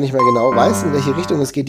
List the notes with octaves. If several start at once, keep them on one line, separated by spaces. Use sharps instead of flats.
C6
G2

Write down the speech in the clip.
nicht mehr genau weißt, in welche Richtung es geht.